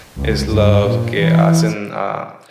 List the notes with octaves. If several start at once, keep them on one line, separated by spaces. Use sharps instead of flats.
C#2
G2
A#2
E3